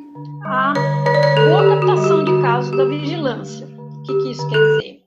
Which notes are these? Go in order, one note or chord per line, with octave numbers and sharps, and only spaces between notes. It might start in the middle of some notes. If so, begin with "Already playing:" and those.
Already playing: D4
D3
G3
D3 C#5
D3 C#5
D5
C#5
D3 A4
G4
D3
F#4
G3
G4
D3 F#4
D3
G4
D3
A3
A3
D3
D3 G4
D3
A4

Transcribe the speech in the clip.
a boa captação de casos da vigilância. O que, que isso quer dizer?